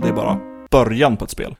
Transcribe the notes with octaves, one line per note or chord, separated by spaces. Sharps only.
F3 C4 D#4
G3